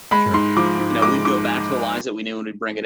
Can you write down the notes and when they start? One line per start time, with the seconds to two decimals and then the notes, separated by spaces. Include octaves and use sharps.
0.11 G#3 B5
0.34 G#2 C6
0.57 F3 D6
0.79 G#2
1.02 G#3 D6
1.25 G#2 D6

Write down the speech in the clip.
Sure. You know, we'd go back to the lines that we knew and we'd bring it